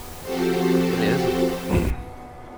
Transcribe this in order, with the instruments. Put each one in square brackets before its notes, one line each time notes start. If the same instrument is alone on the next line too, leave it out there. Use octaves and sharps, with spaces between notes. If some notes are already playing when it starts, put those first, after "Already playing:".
[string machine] F3 C4 F#4 G4 A4 C5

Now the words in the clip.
Beleza.